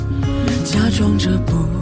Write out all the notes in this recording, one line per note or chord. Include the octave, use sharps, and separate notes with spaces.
F#2 C#4
F#2 C#4
C#3 B3
C#3 E3
F#2 E3
G3
F#2 B3
C#2 D4
C#4
B3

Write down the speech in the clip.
假装着不